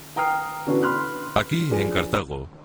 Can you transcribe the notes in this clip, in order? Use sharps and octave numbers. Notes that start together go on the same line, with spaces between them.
G5 A#5 D#6 F6 C7
D3 E3 B3 C#4 D4 F#4
B5 C6 F6 F#6
F3 D4 G#4